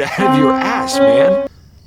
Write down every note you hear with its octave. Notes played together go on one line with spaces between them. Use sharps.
C4
C#4